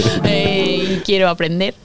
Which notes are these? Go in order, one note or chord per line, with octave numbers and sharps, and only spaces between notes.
D3 F#3 F4 A4 E5 D6
E3 F#3 G3 B3 D#4
A4 F5
G4 F#5
B3 D4 E4 G4 C5 C#5
F#4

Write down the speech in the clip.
eh, y quiero aprender.